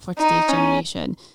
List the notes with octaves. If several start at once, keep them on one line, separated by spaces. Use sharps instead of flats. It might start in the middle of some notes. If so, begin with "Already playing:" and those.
D#4
C#4